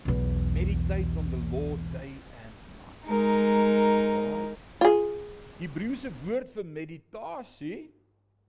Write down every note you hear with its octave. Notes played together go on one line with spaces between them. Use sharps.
B1 E2
G#3 D#4 A#4
F4 G#4